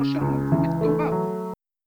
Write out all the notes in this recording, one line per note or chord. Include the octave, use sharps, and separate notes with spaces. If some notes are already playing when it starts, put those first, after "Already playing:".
Already playing: C#3
C#2
E3
A3
F#3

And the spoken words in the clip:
השנה, זה מטורף.